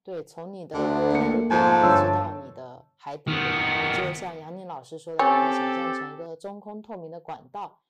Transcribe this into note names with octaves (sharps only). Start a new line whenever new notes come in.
D2 D3
A3 A#3 C#7
F2 G#2 F3 A5
G1 C#5 E6
D#3 B3
C4 C#4 G4 A4